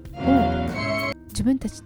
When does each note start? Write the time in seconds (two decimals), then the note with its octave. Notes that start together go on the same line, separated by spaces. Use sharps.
0.18 B1 E2 F#3 C#4 F5
0.72 G#2 C#4 C#5 E5 C6 C#7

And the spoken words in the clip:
を自分たち